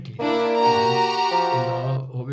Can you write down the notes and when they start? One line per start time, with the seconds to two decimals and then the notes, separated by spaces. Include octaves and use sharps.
0.19 A#3 D4 E4
0.59 F#4 G4 A#5
1.31 F3